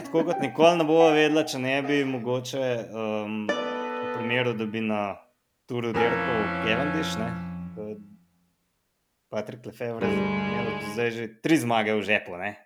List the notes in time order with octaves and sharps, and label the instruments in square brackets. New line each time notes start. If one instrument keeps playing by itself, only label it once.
[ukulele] C#4
G5
G#5
E5 F#5 G5
G#4 D#5 F5
[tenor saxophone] B3 [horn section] A4 B4 D#5 [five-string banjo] D5
[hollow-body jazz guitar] F2 A#4 G#5 [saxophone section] E3 F3 C#4
[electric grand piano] D2 G3 [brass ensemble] G2 [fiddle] G#3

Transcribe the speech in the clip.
Tako kot nikoli ne bomo vedela, če ne bi mogoče um, v primeru, da bi na turu dirkal Cavendish, ne? Patrik Lefebvre imel zdaj že tri zmage v žepu, ne?